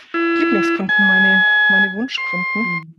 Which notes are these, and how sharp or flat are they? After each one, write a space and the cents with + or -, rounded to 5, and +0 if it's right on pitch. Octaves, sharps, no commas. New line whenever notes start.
E4 +35
G#5 +30
C6 +20